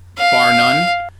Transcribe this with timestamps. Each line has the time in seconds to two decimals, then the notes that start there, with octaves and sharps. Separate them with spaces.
0.18 F5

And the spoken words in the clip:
bar none.